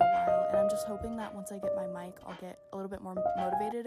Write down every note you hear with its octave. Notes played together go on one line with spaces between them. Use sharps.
F5
D#5
D#5
D5
D#5
F5
G5
G#5